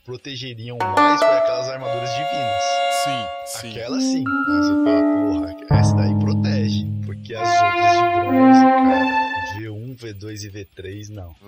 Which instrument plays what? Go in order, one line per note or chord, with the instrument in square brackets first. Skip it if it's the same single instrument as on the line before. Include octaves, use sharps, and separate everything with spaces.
[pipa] F#3
D4
E5
[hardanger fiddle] C#5 F5
[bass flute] C4
[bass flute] C#4 [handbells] E6 F6
[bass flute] D4
[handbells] G#4 E5
[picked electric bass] G#2 D3
[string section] F4
C4
A5